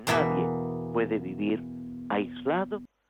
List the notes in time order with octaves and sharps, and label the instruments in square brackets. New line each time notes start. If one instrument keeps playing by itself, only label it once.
[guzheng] E2 B2 E3 A#3 E5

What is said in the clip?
nadie puede vivir aislado